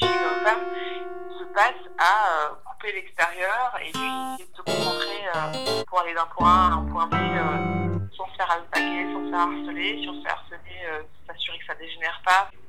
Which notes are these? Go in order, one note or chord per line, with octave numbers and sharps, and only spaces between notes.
F4 F#4
C4
D2 E3 G#3 F4 C#5 B5
D#4 F4 A#4
D#3
C4
A2 A3 C#4 G4 F5 C6
C#2 A3 D4 A5
G2 E3 F3 G3 F#5 E6 G6 B6
D4 F4 G#4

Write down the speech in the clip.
comme femmes, se passe à euh, couper l'extérieur et puis essayer de se concentrer euh, pour aller d'un point A à un point B sans se faire alpaguer, sans se faire harceler. Si se fait harceler, s'assurer que ça dégénère pas